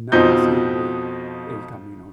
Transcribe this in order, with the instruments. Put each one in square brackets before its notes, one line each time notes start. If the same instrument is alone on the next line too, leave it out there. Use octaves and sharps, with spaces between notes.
[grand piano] F2 B2 F3 D#4 G6